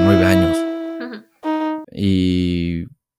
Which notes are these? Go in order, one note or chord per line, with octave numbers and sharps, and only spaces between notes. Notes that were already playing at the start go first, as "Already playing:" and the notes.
Already playing: E4
D#4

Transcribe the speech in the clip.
nueve años. Y